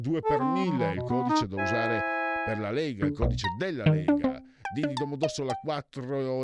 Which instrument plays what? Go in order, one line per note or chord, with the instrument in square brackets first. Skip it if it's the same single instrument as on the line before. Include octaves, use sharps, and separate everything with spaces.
[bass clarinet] A4
C4
F#3
E3
B2
B3
D#4
[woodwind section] E4 C5 E5 G#5
[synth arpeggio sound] D3
B1
A#5
D#3
D4
C4
G5
D4
A5
D#5
G5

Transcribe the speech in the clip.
2 per 1000, il codice da usare per la Lega, il codice della Lega, D di Domodossola 4